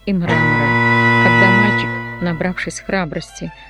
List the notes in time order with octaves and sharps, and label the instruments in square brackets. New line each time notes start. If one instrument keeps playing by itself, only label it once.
[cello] A#2 B4